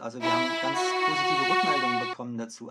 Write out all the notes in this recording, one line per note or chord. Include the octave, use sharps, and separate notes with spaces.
E4
F#4